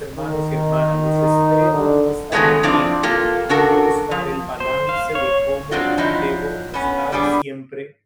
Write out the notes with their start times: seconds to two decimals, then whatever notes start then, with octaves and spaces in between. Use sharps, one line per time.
0.17 D#3
1.16 D#4
1.71 D3
2.32 D#3 F#3 G#3 A3 B3 E4
2.63 F3 C4 D4 E4 D5
3.03 A#3 F4 G4 A4
3.49 C#3 D4 F#4 A4 A#4
4.11 F3
4.60 C5
4.89 F5
5.15 C#5
5.71 F#3 G#3 C4 D4 F4 F#4
5.98 F3 F#3 D#4 E4
6.74 B3 C#4
7.12 G3 B3 D4 G#4